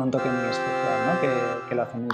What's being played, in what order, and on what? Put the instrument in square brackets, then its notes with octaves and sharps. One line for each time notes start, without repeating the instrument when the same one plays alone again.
[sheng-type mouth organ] C4 F4 G4 C5 F5 E6